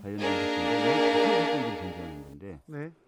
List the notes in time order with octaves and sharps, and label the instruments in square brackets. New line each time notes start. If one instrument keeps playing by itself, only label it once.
[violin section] A#3 D4 D#4 G#4 A#4